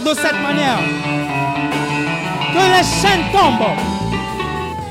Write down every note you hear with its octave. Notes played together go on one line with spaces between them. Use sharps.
D4
G3
E3
D3
D3
C#3
D3
D3
D3
E3
F#3
C#3
D3
C#3
E3
G3
F#3
F#3
G3
G4
F#4